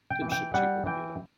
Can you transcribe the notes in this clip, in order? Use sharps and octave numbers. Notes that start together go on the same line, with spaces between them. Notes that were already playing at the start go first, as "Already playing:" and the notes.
G5
E3
G5
G3 F#5
E3 G5